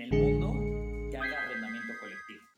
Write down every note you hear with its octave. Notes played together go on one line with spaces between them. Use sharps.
A1 D3 G#3 G#4 C#7
D#6 G6 G#6 B6 C7